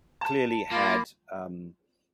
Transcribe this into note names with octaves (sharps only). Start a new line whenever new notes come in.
A5
A#3 F4 A#4 B5 D6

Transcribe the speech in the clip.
clearly had um,